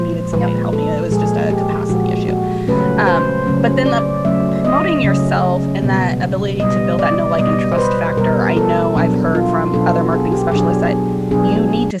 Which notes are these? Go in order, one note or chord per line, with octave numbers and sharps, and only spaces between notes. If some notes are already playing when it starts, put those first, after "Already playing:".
Already playing: A#2 F3 G#3 C5
A#2 F3 G#3 B4
A4
A#2 F3 G#3 G#4
G4
A#2 F3 G#3 F#4
F#4
C#3 F#3 A3 C#4 B4
C5
C#3 F#3 A3 C#4
D5
C#3 F#3 A3 C#4 E5
D#5
C#3 F#3 A3 C#4
B2 G3 B3
B2 G3 B3 D#5
D5
B2 G3 B3 D#5
C5
B4
B2 G3 B3 A#4
A4
B2 F#3 B3 D4
F4
B2 F#3 B3 D4 A4
G#4
G4
B2 F#3 B3 D4 G#4
B2 F#3 B3 D4 G#4